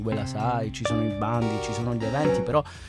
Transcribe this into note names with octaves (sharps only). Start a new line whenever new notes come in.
C3
D4 D5 D6
F#4 G4 A#4
C4 C#4 A#5
F#3 B4 G#5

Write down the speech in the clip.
Wella Sai, ci sono i bandi, ci sono gli eventi, però